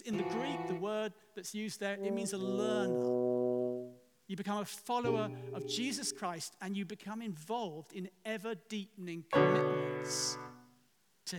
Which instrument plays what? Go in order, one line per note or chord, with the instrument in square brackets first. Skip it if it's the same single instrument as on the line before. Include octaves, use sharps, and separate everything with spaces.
[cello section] E3 F#4 [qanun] F3
[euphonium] G3
B2
[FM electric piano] B2 D4 G4 G#4
[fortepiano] B2 D3 B3 C#5